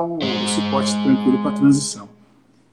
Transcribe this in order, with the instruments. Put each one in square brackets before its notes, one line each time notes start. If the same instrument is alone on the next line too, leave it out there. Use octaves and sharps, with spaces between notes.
[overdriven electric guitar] G#3 C5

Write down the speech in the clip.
o, o suporte tranquilo para a transição.